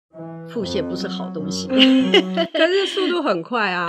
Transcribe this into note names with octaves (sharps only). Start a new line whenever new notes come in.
E3
F2
F#3
F#2
C4
F#3